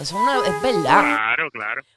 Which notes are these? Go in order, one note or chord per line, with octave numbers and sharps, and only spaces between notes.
B5
G#4
G#4
D4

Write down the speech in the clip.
Eso es, una, es verdad. Claro, claro.